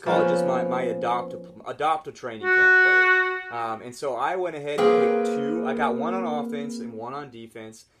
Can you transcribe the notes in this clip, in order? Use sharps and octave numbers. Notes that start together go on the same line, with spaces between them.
F3 A#3 B3 C#4
F#4
A#3 C4 G#4 A#4 B4 G5